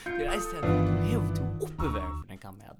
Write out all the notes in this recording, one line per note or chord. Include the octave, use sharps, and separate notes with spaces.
F4 G6 C#7
A4 D#6
G1 G2 D#3 E3 B3 D4 E4 F4
D2 A#5 C#6 E6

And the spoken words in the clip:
det är det du have to uppevär för den kan med.